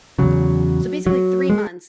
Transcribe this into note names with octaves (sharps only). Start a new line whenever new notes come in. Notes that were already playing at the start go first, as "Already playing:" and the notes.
E2 C#3 F#3
F#3
G#3